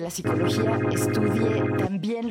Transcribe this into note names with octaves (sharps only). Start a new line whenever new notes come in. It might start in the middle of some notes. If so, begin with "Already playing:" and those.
G#2 B2 C4 D#4 F4 G#4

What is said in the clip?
la psicología estudie también